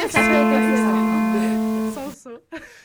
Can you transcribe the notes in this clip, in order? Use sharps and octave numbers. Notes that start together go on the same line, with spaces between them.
A3 F4